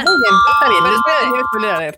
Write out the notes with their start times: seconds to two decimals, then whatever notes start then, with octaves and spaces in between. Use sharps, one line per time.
0.07 F6
0.27 D6
0.47 A5
0.67 C6